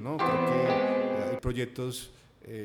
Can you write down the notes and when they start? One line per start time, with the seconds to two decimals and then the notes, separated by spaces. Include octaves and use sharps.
0.19 E2 B3 C4 G4 G#4 C5 D6
0.66 B2 G#3 G4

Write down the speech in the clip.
¿no? Creo que hay proyectos